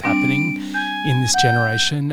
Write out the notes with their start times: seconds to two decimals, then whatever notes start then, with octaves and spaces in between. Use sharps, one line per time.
0.04 G3 C4 D4 D7
0.74 G#5 G6
1.34 F#5 G6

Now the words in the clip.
happening in this generation.